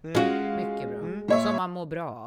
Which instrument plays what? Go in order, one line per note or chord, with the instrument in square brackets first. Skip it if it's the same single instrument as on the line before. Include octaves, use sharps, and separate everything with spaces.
[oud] G#3 F#4 [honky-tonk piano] C#4 F4 F5
[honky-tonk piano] A#2 C#5 E5